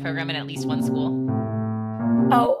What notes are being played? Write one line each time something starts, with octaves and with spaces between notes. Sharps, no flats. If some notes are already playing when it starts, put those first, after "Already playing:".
Already playing: C#3
C3
A#2
C3
A2
A#2
C3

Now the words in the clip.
program in at least one school? Oh,